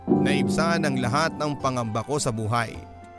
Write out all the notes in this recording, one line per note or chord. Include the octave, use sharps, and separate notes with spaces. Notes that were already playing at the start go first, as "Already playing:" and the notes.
G2 A#2 D3 F#3 G3